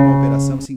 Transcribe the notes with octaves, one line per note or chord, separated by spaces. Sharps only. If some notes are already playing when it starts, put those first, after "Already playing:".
Already playing: C#3